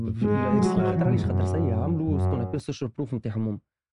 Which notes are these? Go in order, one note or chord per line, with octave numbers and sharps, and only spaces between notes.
G#3
G#3
F#3
F#3
E3
B2
G#2
F#2
F#2